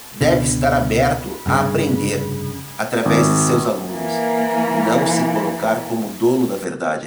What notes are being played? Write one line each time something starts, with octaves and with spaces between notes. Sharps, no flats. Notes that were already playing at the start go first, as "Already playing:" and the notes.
C#2 B2 D3
F1 G2 C#3
G#1
E3 A#3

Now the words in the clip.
deve estar aberto a aprender através de seus alunos e não se colocar como dono da verdade